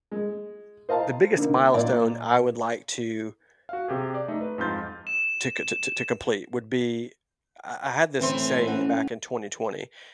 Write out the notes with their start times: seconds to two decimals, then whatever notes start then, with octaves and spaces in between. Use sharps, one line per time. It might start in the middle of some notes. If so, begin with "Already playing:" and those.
0.12 G#3
0.89 C5 D#5 F5 A5 A#5
1.36 D3 A#3 D#4
1.74 A#2 D5
3.69 F#4 F5
3.88 C3 G4 G#4
4.14 D5
4.28 A3 D#4
4.41 B4
4.58 F2 G#2 F4 G6 A6
5.07 E7
8.21 A2 E3 C4 C5
8.67 C#4 F#5